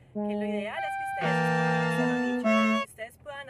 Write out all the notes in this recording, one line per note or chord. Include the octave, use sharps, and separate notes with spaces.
G#3
G5
E3 A#3 A5
B3
A3 C#5 E5